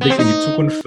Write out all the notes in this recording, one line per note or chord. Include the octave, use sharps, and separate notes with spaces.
B3
C4
D#4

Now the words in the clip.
Blick in die Zukunft,